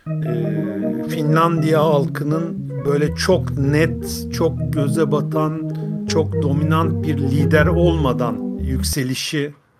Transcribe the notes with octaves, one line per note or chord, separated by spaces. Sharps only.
D#3 D#5
E5
G3
D#5
D#4
C#5
A#3 D#5
D#3 B4
C#5
G3
D#5
C#3 E5
E3
C#3
G3 C#5
C#3
B4
C#5
E3
B4
E2 B4
B2
E2
G#4
A#3 E4
G4
E2
B2
E5
D#3 D#5
D#5
G#3
E4
D#3
G4
D#4 G4
D#3
G#4
G#3
G2 G#4
E3 A#4
G2 C#5
A#3 G4
G4
G2
G4
E3
G#4
D#2 G#4
D#3
B3
G3
D#2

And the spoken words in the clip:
E, Finlandiya halkının böyle çok net, çok göze batan, çok dominant bir lider olmadan yükselişi